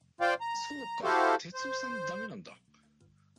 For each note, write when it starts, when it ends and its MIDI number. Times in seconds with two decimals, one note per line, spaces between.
0.21 0.34 65
0.21 0.34 72
0.21 0.34 74
0.21 0.34 77
0.21 0.34 79
0.41 0.99 82
1.03 1.35 64
1.03 1.35 66
1.03 1.35 67
1.03 1.35 69
1.03 1.35 72
1.03 1.35 77
1.54 2.26 72